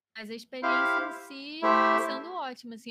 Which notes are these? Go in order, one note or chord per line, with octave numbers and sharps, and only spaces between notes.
E4 G4 C5 F5
A3 E4 G4 C5 E5